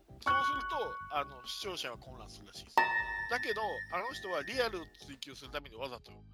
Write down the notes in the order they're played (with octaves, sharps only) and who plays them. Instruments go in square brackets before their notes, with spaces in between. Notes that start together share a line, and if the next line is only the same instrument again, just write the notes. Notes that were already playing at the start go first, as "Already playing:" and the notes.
[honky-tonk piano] C#6 F#6
[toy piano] A#5 [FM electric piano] A6 A#6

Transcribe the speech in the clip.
そうするとあの、視聴者は混乱するらしいですよ。だけど、あの人はリアルを追求するためにわざと